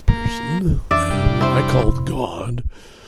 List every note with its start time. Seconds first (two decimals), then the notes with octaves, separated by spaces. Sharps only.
0.09 A#3
0.91 F2 E3 C#4 D4 D5 E5
1.10 F2 C3 G3 D4
1.41 E4 C5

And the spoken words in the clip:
person, uh, who I called God,